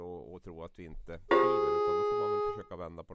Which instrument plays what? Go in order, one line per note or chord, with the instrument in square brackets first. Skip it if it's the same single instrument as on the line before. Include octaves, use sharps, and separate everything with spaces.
[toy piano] F4 G4 C5 [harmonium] G#4